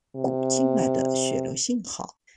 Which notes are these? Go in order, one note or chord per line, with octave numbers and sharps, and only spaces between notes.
C3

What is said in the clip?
骨静脉的血流信号。